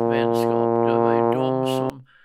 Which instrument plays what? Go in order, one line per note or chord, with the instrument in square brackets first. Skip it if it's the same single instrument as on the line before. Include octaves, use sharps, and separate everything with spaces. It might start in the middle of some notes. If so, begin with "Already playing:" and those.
Already playing: [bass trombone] A#2
C3